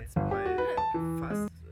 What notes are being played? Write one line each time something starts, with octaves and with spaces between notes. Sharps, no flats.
G1
G4
F#4
B4
A5
E3
G#3